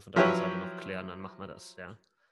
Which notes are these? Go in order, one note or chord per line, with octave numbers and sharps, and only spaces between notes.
F3 F#3 E4 G4 B4 C#5